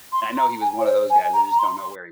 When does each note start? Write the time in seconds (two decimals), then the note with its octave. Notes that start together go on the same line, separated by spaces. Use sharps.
0.12 C6
0.38 A#5
0.62 G#5
0.81 C#5
0.86 C5
1.10 G#5
1.34 A#5
1.51 A#5
1.59 C6